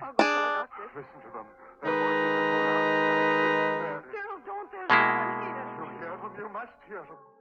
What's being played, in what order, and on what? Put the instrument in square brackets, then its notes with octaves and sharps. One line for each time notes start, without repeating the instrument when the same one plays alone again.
[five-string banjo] D4 G#4
[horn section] D#3 G#3 D#4 B4 A#5
[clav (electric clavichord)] B2 G#3 A#3 E4